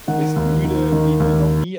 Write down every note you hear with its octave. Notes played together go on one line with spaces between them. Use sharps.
D#3 F#5
D#2
D#3
D#3
D#2